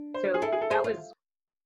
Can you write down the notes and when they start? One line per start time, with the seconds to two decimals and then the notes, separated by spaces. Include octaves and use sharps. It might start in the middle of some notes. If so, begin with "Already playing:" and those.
Already playing: D4
0.14 C5
0.34 G#4
0.42 E4 A4
0.52 G#4
0.61 A4
0.70 G#4 C5
0.84 F4